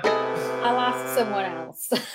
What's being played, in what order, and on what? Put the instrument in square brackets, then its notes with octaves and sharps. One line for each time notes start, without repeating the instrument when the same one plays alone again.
[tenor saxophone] C3 [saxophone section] A3 B3 [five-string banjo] E4 G#4 D#5 [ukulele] A4